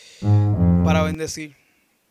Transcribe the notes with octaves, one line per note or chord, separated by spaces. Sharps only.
G#2
F2